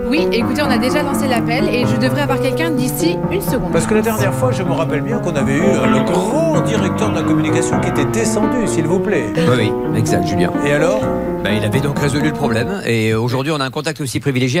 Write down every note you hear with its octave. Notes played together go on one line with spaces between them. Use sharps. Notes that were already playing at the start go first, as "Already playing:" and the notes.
Already playing: G3 B3
F#3
G#2
A1
F3
A2
D#3
G#3
C3
C3
B3
B3
D3
F3
E2
E2
A2
A2
C3
C3
C#3
C#3
G#3
A1
A3
A3
F#3
D#3
G1
G2
G#2
D#3
B2
C2
A#2
A3
D4
A#2
F#3
D#4
B3
B2
D#3
F4
F3
D4
C4
B1
F3
G#3
E2
E2
A#3
A#3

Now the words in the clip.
Oui, écoutez, on a déjà lancé l'appel et je devrais avoir quelqu'un d'ici une seconde. Parce que la dernière fois, je me rappelle bien qu'on avait eu euh, le grand directeur de la communication qui était descendu, s'il vous plaît. Oui, oui, exact, Julien. Et alors? Bah, il avait donc résolu le problème et aujourd'hui on a un contact aussi privilégié